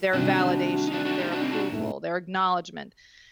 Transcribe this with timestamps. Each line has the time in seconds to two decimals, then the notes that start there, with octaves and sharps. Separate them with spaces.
0.13 C3 D#3 G3 C4 D4 F#4
0.87 D#4
0.92 D4 F#4
1.05 D4 F#4
1.18 D#4 G4
1.32 D4 F#4
1.42 C4 D#4
1.52 D4 F#4
1.72 A2 A3 D#4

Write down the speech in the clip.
Their okay. validation their approval their acknowledgement.